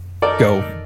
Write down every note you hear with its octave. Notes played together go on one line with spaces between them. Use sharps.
D#4 A4 A#4 D5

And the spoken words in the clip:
go